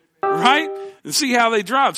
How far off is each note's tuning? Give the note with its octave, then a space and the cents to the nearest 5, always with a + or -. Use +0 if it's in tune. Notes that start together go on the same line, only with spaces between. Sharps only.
G4 +0 D#5 -20 E6 +0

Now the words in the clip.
right? And see how they drive.